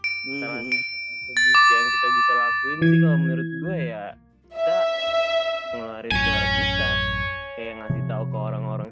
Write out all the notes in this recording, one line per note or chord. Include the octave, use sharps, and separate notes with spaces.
D7
D7
A6
D6
E3 G#6
E5
A1 F#2 C#5 G#5
C3 F3